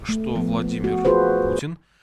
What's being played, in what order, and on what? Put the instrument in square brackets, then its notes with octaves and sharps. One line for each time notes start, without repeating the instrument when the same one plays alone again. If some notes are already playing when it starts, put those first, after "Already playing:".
[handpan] A3
F3 B3
F#4
F4 F#4 G#4 B4 C5